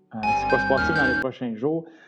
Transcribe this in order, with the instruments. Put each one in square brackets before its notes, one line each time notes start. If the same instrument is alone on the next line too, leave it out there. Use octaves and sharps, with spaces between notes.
[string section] G1 G2 G3 C4 [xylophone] G#5
[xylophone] G6
[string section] D#2 D#3 A#3 C#4 [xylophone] F6
[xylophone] G6